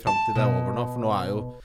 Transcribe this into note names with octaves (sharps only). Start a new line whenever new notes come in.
A5
B2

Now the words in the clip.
fram til det er over nå. For nå er jo